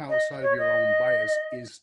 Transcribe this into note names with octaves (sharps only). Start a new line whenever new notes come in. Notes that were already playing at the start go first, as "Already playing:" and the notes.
D#5
C#5
D#5